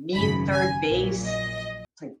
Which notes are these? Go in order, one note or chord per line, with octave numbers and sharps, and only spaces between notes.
G#1 F#2 C#3 B5
G#5
A#1 A#2 F#3
D#5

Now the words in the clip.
mean third base, played